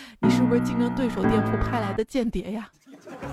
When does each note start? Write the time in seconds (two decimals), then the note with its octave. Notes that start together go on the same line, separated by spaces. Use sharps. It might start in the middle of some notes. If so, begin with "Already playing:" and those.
0.23 B1 B2
1.23 A1 A2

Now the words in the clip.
你是不是竞争对手店铺派来的间谍呀？